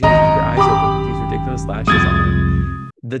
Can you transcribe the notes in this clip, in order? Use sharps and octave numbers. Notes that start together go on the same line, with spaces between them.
G#1 F#2 D#5 A#5
G4 B5 D6
C2 F2 G#3 D#6 G#6 A6